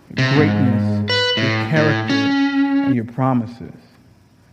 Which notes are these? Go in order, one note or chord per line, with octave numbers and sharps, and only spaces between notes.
C3
G#2
B4
A2
A2
C#4